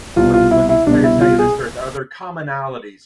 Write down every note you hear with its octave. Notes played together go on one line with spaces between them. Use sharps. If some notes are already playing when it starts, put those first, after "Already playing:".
C2 B2 F4
F4
E4
E4
C2 B2 D4
E4
F4
G#4